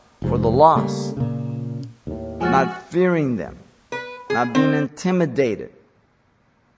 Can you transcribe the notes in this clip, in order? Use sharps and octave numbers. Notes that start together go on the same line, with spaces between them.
F1 G#2
C#3 G3 A3 A#3
A#2 C#3
D#2 A2
F3 G#3 F#4 G#4 G#5 F6 A6
B4
G#4
C4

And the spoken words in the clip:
for the lost, not fearing them, not being intimidated,